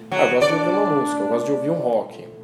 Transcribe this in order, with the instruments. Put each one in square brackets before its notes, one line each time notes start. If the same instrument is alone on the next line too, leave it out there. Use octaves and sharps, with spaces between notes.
[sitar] F#3
[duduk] D4 [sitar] D5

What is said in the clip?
Ah, eu gosto de ouvir uma música, eu gosto de ouvir um rock.